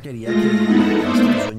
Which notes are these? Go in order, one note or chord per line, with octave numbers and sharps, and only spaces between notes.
G#3 A3 F4 A#6
G#3 B3 D#4 E4 A4 F#5
A#3 B3 D#4 C5 D5 E5